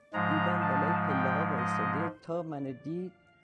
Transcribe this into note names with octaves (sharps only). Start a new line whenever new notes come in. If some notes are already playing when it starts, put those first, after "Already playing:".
G#2 F3 G#3 A#5
A5
G5
D#5